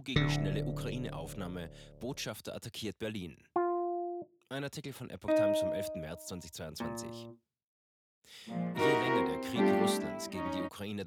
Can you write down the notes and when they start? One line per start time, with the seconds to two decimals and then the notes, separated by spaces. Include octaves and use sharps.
0.16 D1 D3
3.56 F4
5.28 D#4
6.80 A#2
8.48 A#2 F3 G#3
8.78 D#4 E4 F#4 G4 A#4
9.11 C4
9.55 G3 A3 B3 D4 F4 G4
9.96 E4
10.34 C#4 D#4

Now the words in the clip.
gegen schnelle Ukraine-Aufnahme. Botschafter attackiert Berlin. Ein Artikel von Epoch Times vom 11. März 2022. Je länger der Krieg Russlands gegen die Ukraine